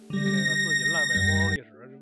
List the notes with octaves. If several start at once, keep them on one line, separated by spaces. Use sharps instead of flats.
D3 G3 A#6
F#2 G3